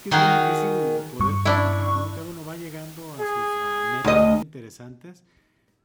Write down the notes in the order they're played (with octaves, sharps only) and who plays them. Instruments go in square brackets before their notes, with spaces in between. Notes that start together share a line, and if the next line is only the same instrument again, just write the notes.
[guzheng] D#3 D#4 F#4 G#4 A#4
[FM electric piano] G2 C#6
[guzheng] D4 E4
[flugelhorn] G#4
[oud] D2 D#5